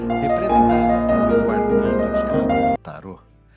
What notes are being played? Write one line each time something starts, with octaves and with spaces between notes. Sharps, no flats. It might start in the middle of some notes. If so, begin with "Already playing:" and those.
Already playing: A#1 A#2 F3 A#3
F5
D#5
A#1 A#2 F3 A#3 G#5
F5
D#5
C2 A#2 G#3 D#5
A#4
G#4
C2 A#2 G#3 A#4
C5
D#5
D#5
F1 D#2 D#3 C4 D#5
F5